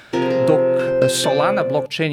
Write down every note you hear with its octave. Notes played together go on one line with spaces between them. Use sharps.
C3 F3 C4 A#4
G#4
A#4
C5
C5
D5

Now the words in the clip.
Dok Solana blockchain